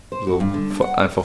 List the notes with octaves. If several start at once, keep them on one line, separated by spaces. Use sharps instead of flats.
C5
F#4
G2
D3
D4
F#5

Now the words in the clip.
so einfach